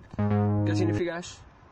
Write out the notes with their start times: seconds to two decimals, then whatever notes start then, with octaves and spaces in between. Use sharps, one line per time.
0.19 G#2
0.30 G#2